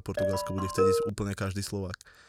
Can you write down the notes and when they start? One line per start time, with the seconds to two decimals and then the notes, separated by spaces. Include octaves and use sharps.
0.17 D5
0.33 B5
0.58 C6
0.78 A#4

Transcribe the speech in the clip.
Portugalsko bude chcieť ísť úplne každý Slovak.